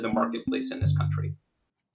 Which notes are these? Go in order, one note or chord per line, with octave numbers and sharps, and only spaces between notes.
A#3
C4
G2 D3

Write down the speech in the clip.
the marketplace in this country.